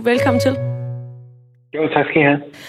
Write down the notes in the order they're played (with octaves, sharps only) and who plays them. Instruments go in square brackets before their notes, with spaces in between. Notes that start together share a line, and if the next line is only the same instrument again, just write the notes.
[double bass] G#2 [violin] C#5
[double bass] B2